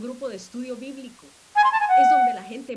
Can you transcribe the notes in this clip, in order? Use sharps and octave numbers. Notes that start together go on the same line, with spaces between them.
G#5
C6
A5
G#5
F#5